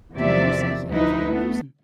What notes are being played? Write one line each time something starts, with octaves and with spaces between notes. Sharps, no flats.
E2 C3 D#3 F3 D5 E5
D2 F3 D#4 E4 B4
A3 B3